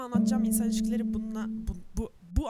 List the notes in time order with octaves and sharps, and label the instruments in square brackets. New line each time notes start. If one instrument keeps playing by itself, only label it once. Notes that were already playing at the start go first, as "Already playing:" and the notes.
[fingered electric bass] G3 A3